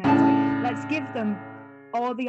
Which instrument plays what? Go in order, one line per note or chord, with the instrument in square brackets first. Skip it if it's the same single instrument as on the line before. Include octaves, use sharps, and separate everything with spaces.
[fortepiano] A2 D4 A5 [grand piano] C#3